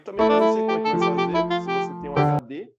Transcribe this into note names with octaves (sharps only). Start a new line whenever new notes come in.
A3 E4
D4
E4
G4
A4
F3
G4
G4
E4
F4
G4
D3 G4